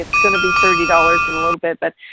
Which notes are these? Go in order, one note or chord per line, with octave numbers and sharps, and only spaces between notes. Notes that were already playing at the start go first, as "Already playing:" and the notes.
D6 D#7
F6
D6 D#7